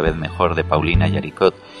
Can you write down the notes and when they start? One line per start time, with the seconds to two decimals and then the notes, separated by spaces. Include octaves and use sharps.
0.07 F2
0.94 G2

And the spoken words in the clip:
vez mejor de Paulina Yaricot.